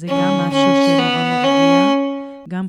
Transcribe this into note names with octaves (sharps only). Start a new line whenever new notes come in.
C#4
C#4
B3
C#4